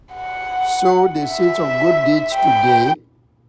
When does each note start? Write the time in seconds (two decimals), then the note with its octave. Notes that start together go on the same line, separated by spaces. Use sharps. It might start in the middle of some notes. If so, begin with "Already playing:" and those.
0.14 F#5
1.27 E5
2.34 G5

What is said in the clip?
Sow the seeds of good deeds today